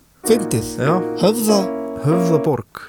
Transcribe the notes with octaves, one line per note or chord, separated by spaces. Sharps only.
A#2 A#3 D#4 F#4
A#2 A#3 D#4 F#4
A#3 C#4 E4
A#3 C#4 E4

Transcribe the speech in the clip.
fyndið. Já, Höfða, Höfðaborg.